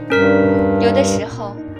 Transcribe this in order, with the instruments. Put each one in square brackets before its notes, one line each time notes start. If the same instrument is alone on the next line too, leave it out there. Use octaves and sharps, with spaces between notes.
[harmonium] G2 [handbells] C#4 A#4 B6